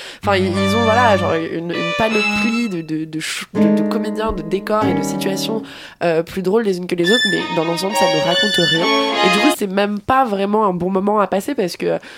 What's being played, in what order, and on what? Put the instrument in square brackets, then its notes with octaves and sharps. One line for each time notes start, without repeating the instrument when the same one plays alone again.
[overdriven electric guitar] G2
[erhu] D5
[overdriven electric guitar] B4 [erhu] D5
[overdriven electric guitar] G#3 G#4 [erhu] E6
[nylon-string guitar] G#3 A3 D4 D#4
D#3 G3 B3 C#4
[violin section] A6
D#4
C#5 G5 A#5
F#6 A6
A3 C#4 C#6
F4 G#4 D#5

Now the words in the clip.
Enfin, ils ont voilà, genre une, panoplie de, comédiens, de décors et de situations plus drôles les unes que les autres, mais dans l'ensemble, ça ne raconte rien. Et du coup, c'est même pas vraiment un bon moment à passer parce que euh,